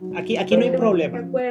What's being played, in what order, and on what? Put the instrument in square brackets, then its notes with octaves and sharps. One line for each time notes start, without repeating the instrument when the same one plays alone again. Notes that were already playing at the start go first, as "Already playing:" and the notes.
Already playing: [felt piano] F#3 D#4
F#3
F#3
[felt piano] F3 [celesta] C5
[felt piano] F3
F3
C#4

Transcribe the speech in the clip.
Aquí, aquí no hay problema.